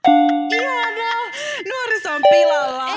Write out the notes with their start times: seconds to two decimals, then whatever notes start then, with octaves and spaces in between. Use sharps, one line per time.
0.04 D4 F5 F#5
0.52 A6 C7
1.91 A6
2.23 D5 G5